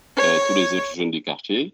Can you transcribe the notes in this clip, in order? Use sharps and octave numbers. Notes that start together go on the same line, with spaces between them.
C#5